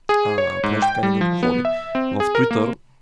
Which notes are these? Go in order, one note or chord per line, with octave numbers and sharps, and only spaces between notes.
G#4
C#5
G#2
G5
G3
F3
B3
E5
C4
G#4
A#4
A#3